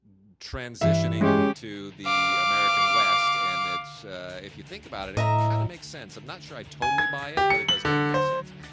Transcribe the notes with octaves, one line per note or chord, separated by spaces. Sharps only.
G2 E3 E5
G#3 C#4 G4
F5 D6
A2 D#5 E5 A#5
G#5
G#6
G4
C#7
F#7
D3
C5